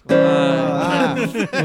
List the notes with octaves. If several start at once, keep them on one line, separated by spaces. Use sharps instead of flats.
E3 G3 C#4 C5 D5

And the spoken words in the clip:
Ah, "Ai".